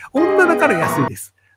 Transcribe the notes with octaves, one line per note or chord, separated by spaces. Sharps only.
C#2 D3 G#4 D#5
G#3 B3 G5
E5 G5 D#6 F#6 A#6
F#1 A#2 E3 B3 A#5 C#6